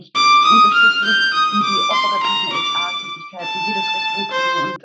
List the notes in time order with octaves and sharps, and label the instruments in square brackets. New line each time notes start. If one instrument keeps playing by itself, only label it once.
[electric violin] D6
D#6
F6
G6
D#6
D6
C6
A#5
D6
A5
C5